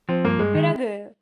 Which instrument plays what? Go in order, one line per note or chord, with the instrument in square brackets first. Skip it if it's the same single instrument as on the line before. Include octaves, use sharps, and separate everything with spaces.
[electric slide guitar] F3 [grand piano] C4
[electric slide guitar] G2 [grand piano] A#3
[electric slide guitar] G2 [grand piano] G#3
[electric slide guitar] D#3